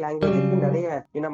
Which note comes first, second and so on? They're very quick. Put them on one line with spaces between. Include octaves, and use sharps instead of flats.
G3 F#3 C#3